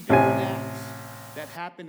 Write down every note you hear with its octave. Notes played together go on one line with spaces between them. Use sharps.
A1 C3 G#5